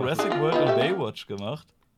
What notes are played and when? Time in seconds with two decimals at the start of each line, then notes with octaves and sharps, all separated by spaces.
0.19 D4 E4 G#4
0.30 A#3 F4
0.52 D#4 F4 B4
0.67 A3 G4 E5
0.81 A#3 C#4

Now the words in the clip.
Jurassic World und Baywatch gemacht.